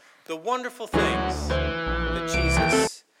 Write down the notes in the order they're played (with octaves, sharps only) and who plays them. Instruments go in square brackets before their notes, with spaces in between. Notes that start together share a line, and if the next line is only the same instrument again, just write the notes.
[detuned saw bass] D2 [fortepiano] E3 F#3 G#3 [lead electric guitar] C#4 F#4
[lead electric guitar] E3 [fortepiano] C5
[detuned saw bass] A#1
[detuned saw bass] C2 [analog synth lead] D7
[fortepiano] D#2 G5
[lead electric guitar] F#3 A3 [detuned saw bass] C4 [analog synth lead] A4